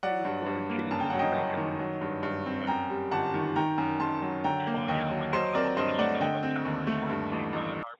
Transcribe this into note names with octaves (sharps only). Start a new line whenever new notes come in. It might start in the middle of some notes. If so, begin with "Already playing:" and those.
F#3 D5 F#5
G2
G2
A#3
F#2 A5
G5
F#3 F#5
D#5 G5
F#1
D#3
F#3
G2
G2
C4
F#2 G5 A#5
G3
G1 F#5 A5
D#3
D#3 G5 A#5
F#2
F#2 A5 C6
F#3
D3 G5 A#5
A#3
D#2 D#5 G5
F#3
F#3 C5 D#5
C4 A#4 D5
G2 C5 D#5
A3 D5 F#5
D3 D#5 G5
C4
D#2
A3
G2
A1
A1